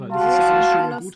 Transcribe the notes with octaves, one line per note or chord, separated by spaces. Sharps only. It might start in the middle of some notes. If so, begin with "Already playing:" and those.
F#4 F5 A5 C6